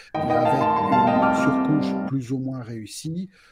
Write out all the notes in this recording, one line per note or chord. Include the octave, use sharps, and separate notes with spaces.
D#3 D#5 G5
D#5 G5
D#3 F5 A5
A5 C6
G3 A5 C6
F5 A5
C3 D#5 G5
D6 F6
C3
G3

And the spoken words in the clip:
mmh. mais avec une surcouche plus ou moins réussie.